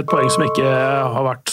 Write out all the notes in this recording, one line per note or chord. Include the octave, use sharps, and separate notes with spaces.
A4 D#5 C6 C#6 E6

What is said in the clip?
et poeng som ikke har vært